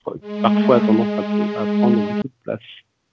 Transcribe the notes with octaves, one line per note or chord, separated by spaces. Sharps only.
G#3
A3
G#3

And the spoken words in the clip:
qui, parfois a tendance à, prendre beaucoup de place.